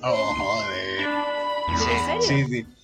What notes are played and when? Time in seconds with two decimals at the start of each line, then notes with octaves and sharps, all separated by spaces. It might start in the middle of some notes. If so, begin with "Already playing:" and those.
0.14 C6
0.99 D4 B5
1.68 E2